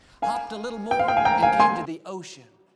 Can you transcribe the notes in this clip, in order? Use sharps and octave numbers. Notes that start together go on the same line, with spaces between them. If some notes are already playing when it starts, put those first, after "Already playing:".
F5 G#5
G5
F5
G5
F5 G#5
G5 A#5
F5 G#5
G#5 C6